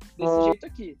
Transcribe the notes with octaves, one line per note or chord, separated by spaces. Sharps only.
E3